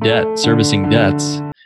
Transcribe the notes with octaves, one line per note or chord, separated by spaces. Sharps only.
A3
D3
D3